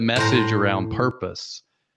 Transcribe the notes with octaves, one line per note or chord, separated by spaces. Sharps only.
A2 C5 A#5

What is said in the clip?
message around purpose